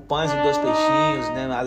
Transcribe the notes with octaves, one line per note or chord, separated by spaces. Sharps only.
D4
D#4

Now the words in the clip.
pães e dois peixinhos, né,